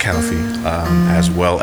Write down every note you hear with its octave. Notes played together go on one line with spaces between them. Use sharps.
A#3
F3